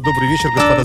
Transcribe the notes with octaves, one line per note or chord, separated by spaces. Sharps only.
A#5
D4 A4 D5